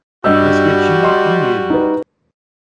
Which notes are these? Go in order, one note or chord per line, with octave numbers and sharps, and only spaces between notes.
G2 G3 F#4 D#5 E6
D#5 C6
D#4 B4